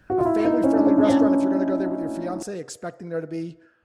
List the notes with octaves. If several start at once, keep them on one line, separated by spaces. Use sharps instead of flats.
F#4
F4
E4
D#4
C#4
D4
C#4
D4
C#4
D4